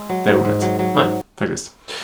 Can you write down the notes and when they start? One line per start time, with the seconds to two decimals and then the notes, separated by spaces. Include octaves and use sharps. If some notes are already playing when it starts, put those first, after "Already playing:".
Already playing: G#3
0.09 F#3
0.27 G#2
0.45 G#2
0.62 F#3
0.79 F#3
0.96 G#2